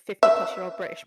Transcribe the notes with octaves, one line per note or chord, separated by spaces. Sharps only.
E5